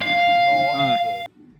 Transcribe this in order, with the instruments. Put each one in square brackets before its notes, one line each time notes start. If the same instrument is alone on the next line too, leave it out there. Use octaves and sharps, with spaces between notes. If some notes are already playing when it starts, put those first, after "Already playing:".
[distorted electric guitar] F5